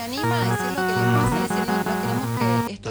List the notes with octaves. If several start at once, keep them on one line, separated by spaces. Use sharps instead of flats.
G#4
A#2 A#4
F#3
G#4
F#3
F#3 F#4
A#2
F#3 D4
B3
F#3 A#3
F#3 G#3
F#3 G#3
F#3 G#3
A#2
A#2
B3
A#2 A#3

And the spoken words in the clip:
anima a decir lo que le pasa, decir, no, no queremos que esto